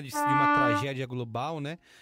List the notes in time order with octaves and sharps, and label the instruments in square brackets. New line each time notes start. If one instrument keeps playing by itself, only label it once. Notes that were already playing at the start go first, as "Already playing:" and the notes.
[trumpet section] D4